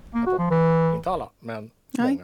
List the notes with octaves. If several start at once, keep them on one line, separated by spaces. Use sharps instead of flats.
A#3
F#4
F3
E3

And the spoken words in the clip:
är borta nu. Inte alla, men Jag, många.